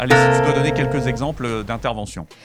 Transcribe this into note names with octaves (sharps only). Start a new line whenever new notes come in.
C3 A#3 A4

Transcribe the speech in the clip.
Allez, si tu dois donner quelques exemples d'interventions.